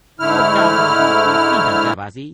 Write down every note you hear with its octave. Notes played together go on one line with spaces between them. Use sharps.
G#2 D3 A3 E4 F6